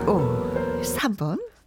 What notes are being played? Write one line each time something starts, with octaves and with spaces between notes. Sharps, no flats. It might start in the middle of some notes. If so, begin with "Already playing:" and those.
Already playing: E2 B2 F#3 A#3 C#4 A#4
A4 B4
A#4 C5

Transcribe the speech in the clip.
오, 3번,